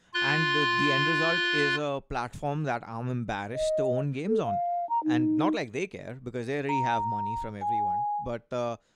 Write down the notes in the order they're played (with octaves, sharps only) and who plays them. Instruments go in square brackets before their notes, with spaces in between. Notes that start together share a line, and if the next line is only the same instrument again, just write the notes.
[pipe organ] F4 C6 F#6
[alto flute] D#5
A4
F5
A#5
D#4
[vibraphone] A#5
G#5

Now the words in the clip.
And uh, the end result is a platform that I'm embarrassed to own games on, and not like they care because they already have money from everyone. But uh,